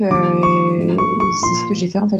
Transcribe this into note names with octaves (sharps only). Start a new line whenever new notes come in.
D#3 G3 A#3 D#4 D6
C#6
G#2 F3 A3 D4 F#4
C#6
C#6
A#2 F3 A#3 C6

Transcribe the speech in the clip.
et c'est ce que j'ai fait en fait.